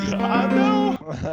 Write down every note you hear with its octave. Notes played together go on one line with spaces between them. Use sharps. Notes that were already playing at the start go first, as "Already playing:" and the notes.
Already playing: G3
A#3
G3 A#3
C4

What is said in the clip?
Ah, não!